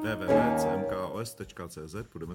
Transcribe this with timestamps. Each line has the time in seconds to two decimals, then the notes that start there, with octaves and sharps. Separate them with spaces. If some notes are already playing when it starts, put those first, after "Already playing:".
Already playing: D#4
0.28 D#2 D#3 A#3 C#4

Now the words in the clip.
www.cmkos.cz Budeme